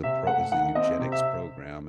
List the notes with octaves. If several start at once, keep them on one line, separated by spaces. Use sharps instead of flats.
C3 E5
A3 F#5
D#3 F#5
C4 D#5
C3
E5